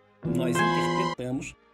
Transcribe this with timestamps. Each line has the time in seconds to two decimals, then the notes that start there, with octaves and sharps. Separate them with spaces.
0.25 E3 B3 F4
0.55 C5 G#5 B5 C6